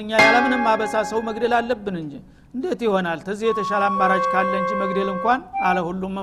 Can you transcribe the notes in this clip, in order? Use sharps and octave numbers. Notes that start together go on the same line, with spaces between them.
C#4 G4 G#5 C7
C#6
C5
G5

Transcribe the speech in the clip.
እኛ ያለምንም አበሳ ሰው መግደል አለብን እንጂ እንዴት ይሆናል? ተዚህ የተሻለ አማራጭ ካለ እንጂ መግደል እንኳን አለ ሁሉም